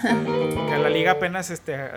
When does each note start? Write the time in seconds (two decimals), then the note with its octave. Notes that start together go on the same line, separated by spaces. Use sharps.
0.09 D#2 A#4
0.25 D#2 A#4
0.34 B4
0.41 D#3
0.56 D2 B4
0.68 D3 A#4
0.78 B4
0.88 D3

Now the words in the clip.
pues, porque la liga apenas este,